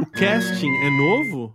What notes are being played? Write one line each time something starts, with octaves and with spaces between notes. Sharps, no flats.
A#2 F#3 G#6
C#3 B5 C7